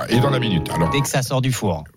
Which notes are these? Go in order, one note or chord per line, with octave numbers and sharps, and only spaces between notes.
C3 F3 G#3 C4 D#4 G#5
A#5
C#6